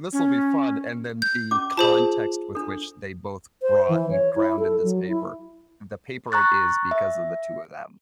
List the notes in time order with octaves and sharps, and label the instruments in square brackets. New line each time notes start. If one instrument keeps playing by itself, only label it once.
[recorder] C#4
[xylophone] G6
[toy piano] C#4 D6
[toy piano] F4 [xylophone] G#4 C5 A5
[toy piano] D4 A4
[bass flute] C5
E3
C#5
E4
A4
F#3
E4
[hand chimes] A#5 C#6 F#6 A6
E5